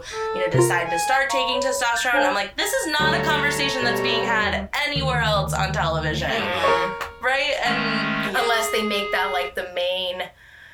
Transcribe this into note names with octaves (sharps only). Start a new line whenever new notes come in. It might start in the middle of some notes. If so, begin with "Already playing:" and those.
A4
C3 F4 A#4
G#5
F5 A#5 C#6
C#5 B5
G6 A6
D4 C5 C#5 G#5 A5 G6
A#5
D2 F#3 G3 A3 A4 C#5
B2 G3
D2 D#3
A#4 C#5
D#3 G#3 A3 C#4
G#4